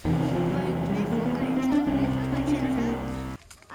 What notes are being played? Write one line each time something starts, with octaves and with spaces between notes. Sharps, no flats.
E2 C3 D#3
D#3
F3
F#3
G3
G#3
A#3
B3
C4
C4
D4
C2 C3 C#4
C#4
D4
C4
A#3